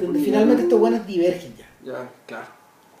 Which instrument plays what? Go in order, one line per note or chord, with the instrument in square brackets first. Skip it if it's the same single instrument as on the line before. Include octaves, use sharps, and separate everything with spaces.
[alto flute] D4
C4
D4
F4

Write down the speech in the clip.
donde finalmente ya- estos buenos divergen ya. Ya, claro.